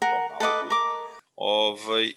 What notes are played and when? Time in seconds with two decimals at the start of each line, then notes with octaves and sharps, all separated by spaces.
0.02 A#4 F#5
0.40 A4 B4 D#5 D6
0.70 A#4 D6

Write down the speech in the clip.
tom nalogu. Ovaj,